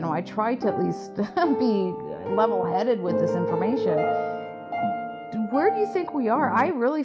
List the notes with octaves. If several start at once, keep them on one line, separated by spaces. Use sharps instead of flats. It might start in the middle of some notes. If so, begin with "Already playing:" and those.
Already playing: C3 G3 D#4
G4
A4
A#4
A2 A3 C5
A#4
A4
A4
D#5
F5
D#5
F5
G5
A2 G3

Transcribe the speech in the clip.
know, I try to at least be level headed with this information. Where do you think we are? I really